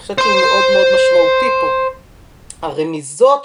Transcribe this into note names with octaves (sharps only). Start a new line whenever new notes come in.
C5 C6